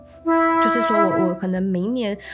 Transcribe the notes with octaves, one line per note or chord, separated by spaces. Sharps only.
E4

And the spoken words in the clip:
就是说我我可能明年